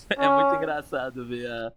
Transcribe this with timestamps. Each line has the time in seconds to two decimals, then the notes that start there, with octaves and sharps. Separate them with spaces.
0.19 C#4